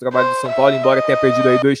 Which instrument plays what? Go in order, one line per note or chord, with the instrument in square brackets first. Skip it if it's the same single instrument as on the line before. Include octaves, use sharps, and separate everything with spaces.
[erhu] C5
E5
D#5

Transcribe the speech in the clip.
trabalho do São Paulo, embora tenha perdido aí dois